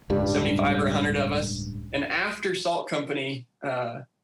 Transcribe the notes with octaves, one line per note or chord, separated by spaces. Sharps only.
D1 C#2 G2 G3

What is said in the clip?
75 or 100 of us and after salt company uh,